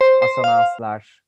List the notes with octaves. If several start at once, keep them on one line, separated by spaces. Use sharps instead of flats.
C5
C5
F5